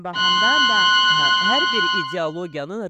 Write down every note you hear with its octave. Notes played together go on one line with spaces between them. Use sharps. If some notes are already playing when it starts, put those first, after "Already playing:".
C6 F#6